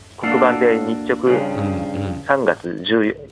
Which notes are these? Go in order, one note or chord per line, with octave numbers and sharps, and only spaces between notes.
A#3 D4 F#4 A4 F5
G2 C#3 F3 C#4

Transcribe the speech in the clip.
黒板で日直うんうん。3月10、